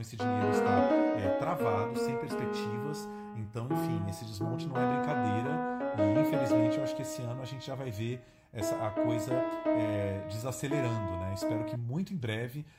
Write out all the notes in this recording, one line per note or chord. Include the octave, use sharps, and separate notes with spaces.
B3
G#3
A#3
B3
C#4
D#4
C#4
A#3
A#3
G#3
E3
E3
B3
B3
B3
C#4
D#4
D#4
C#4
D#4
E4
D#4
E4
D#4
E4
D#4